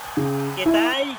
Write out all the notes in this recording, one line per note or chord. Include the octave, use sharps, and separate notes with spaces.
C#3
E4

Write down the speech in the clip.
¿Qué tal?